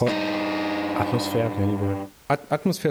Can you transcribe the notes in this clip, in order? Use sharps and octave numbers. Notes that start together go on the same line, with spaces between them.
G2 D#4